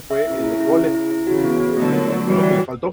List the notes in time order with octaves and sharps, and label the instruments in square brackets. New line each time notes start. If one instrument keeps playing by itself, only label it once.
[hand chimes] E5
[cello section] C#3 [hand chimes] E4
[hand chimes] E4
E4
E4
E4
E4
[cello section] C#3 E3 [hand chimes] F#4
[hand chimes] B3
B3
[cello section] D3 F#3 [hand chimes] A3
[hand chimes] C#5
C#5
[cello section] E3 G3 [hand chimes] F#4
[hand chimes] F#4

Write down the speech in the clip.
fue en los goles. Eh, lo que le faltó